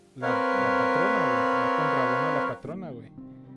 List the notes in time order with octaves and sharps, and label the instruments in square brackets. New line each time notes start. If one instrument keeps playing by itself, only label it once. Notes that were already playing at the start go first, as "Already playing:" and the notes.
[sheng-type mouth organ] C4 A#4 B4 C#5 F5